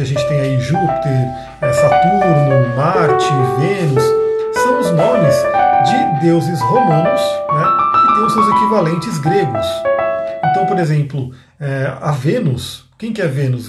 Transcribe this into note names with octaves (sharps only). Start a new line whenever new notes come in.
D5
G5
E5
D5
D5
F#5
D5
C#5
A4
F#4
F#4
G4
A4
B4
D5
E5
D5
C#5
D5
D5
G5
F#5
G5
G5
B5
G5
E5
D5
C#6
E6
D6
E6
D6
D6
C#6
B5
G5
E5
C#5
E5
F#5